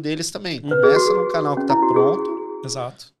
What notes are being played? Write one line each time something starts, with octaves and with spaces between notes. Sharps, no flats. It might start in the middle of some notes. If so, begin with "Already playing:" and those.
B4
G#4
F#4
G#4
C#4
E4
F#4
G#4